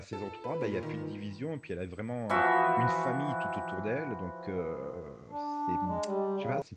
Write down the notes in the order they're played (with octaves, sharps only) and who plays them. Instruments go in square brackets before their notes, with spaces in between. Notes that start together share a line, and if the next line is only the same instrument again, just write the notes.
[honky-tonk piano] A4
B4
A#2
D#3
[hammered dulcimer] E3 F3 F#4 E5
[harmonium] D4
G#3
G3
C#3